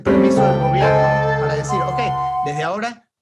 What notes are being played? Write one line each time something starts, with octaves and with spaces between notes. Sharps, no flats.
G3 A3 C4 C#4 C5
C#2 A4 G5
A4 C5 D#5 G5 G#5
F#5 C6